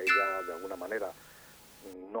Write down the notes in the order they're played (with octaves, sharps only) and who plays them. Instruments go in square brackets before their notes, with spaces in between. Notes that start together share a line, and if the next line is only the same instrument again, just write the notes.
[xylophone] E6 F#6 A6 C7 D7 E7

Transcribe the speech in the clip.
Ella, de alguna manera, no